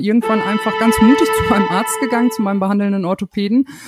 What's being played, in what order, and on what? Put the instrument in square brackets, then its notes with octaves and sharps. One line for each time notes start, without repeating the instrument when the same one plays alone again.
[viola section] A4 B5